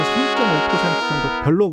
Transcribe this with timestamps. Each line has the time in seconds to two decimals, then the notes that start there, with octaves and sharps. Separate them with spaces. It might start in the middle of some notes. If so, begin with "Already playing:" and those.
Already playing: G#3 C#4 F#4 G#4
0.34 A#4
0.68 A#4
1.01 B3 E4